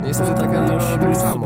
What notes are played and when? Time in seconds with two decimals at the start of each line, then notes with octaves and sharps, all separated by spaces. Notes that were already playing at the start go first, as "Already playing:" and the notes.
Already playing: B1 A2 F#3
0.16 A2 F#3
0.58 B1
1.00 A2 F#3